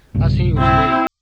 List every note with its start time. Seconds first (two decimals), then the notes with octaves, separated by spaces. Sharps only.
0.14 B1 G2 C#3
0.58 C4 E4